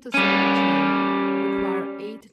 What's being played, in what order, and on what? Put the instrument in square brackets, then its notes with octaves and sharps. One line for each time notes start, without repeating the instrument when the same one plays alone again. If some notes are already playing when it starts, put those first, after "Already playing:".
[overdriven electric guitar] G3 C#4